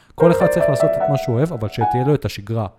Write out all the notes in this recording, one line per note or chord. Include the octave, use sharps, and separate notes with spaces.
A#4 C5
C5 D5
D5 E5
D5 E5
E5 F#5
F#5 G#5